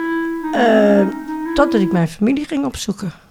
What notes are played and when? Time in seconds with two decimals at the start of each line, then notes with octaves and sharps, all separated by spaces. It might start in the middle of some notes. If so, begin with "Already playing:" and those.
Already playing: E4
0.42 D#4
0.55 A3
0.68 C4
0.82 C#4
0.97 D#4
1.25 D#4
1.46 E4